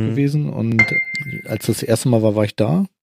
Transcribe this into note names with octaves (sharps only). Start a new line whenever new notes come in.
C7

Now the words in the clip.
mhm. gewesen und als das erste Mal war, war ich da.